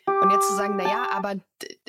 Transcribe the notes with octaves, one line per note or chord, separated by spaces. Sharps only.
G4
A5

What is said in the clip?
und jetzt zu sagen, na ja, aber